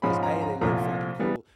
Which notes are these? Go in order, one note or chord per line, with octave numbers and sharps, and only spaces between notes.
G#2 F3 G#3 C#4 B5
A#5
A#5
C2 A#2 F3 A3 A#5
E3 G3 B3